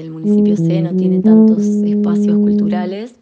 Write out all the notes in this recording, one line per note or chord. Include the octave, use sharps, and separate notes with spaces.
G#3
E3
F#3
A3
G#3